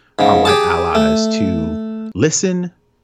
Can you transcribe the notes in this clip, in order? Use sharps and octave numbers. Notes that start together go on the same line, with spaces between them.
G#2 C#3
G4 G#4 A5
A3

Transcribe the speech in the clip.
our white allies to listen,